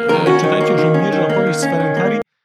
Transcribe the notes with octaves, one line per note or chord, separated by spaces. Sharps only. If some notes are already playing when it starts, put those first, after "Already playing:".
Already playing: A#3
D#3 A#4
C#4 F#4
D#3
A#3
D#3
C#4
D#3
A#3
D#3
C#4
D#3
A#3